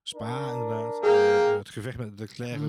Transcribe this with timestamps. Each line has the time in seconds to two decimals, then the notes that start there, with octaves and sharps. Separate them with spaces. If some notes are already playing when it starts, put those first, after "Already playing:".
0.14 D4 A#4
1.03 A#3 G#4 F5 G5